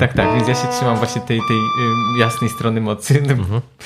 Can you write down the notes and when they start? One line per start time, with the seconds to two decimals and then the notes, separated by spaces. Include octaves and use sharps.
0.19 A3 D#4
0.48 B3
1.39 D6